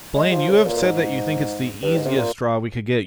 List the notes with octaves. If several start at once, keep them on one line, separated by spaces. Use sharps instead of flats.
G#3
F3
C#3
A#2
A#2
G#2
G2
G#2
C3
A#2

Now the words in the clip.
Blaine, you have said that you think it's the easiest draw we could get.